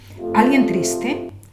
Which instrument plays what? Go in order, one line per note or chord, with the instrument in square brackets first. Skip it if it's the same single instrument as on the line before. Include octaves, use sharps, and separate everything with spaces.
[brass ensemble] F2 C3 F3 A3